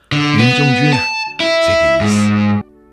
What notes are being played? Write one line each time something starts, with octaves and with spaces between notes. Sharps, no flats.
D3
B3
A5
E4
G#2